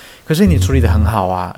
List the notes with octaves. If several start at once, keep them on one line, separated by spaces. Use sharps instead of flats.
E2
F#2
E2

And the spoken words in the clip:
可是你处理得很好啊。